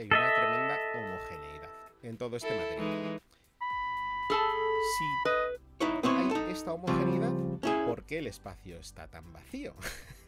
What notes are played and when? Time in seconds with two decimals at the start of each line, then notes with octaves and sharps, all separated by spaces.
0.11 A4 D#5 E5
2.42 E4 A4
2.77 E3 G#3 D#4
3.62 B5
4.30 G#4 A4 A5
5.25 B4 D#5
5.80 D#4 E4 B4 C#5
6.03 B3 C4 E4 C#5
6.31 D#4 A4
6.87 C#3 F3 G3 C4 F4
7.63 C#4 E4 G#4